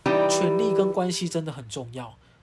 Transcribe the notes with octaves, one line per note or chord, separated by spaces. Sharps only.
E3 G3 D#4 G4 G5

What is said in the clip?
权力跟关系真的很重要。